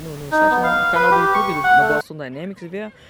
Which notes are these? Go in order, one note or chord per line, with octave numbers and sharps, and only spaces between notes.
D#4
B3
F5
B4
G4
C#6
F#5
A3